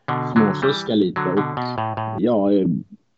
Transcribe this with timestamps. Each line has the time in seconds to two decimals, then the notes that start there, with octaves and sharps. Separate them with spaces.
0.08 B2 D3
0.36 D3 F#3
0.62 E3 G3
1.16 D3 F#3
1.37 B2 D3
1.57 B2
1.78 A2
1.97 A2